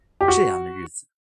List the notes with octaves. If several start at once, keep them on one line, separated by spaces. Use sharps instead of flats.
G4
F#4